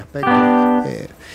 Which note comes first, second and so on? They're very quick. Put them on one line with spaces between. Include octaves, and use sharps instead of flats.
G4 B3 D4